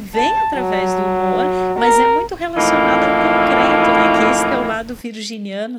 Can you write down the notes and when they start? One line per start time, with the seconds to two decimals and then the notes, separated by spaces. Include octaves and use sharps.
0.15 A5
0.55 F#3
1.79 A#4
2.57 F2 A2 E3 A#3 D#4